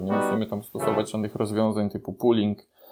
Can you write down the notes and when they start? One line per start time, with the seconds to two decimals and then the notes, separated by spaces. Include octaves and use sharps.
0.10 G3 B3 D#4 F#4
0.77 F#2 C#3 E3 A3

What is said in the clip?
Nie musimy tam stosować żadnych rozwiązań typu pooling